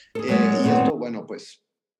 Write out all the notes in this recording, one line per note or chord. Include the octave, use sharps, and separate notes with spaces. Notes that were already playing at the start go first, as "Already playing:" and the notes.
G#4 A4
F#3 G#3 A#3 C#5 D5
F#2 A#2 D#3 B3 C4